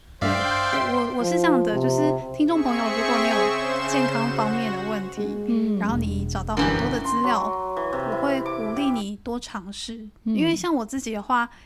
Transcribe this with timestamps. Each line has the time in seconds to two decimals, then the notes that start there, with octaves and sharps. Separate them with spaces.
0.22 G2 C5 D5 E5 F5 G5 C6
1.21 F3
1.73 C3
2.45 C4 G#4 E5 C#6
3.35 C#3 C5 E7
4.18 F#4
5.17 G#3 G#4
5.88 E1
6.57 F#2 D3 E3 G4
7.05 C6
7.24 F#3
7.77 E3
7.93 C3
8.12 E4
8.46 D6
8.76 G4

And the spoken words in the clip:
对，我我我是这样的，就是听众朋友，如果你有健康方面的问题，嗯，然后你找到很多的资料。我会鼓励你多尝试，嗯、因为像我自己的话，